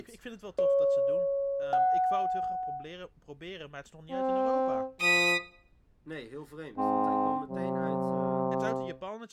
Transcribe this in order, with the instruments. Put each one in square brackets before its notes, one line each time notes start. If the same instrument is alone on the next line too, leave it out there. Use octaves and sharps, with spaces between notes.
[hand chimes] C#5
F#5
[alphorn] C4
[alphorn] F3 [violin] D#6 B6
[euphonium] G#2 [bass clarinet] C4
[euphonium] C3 [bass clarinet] F#3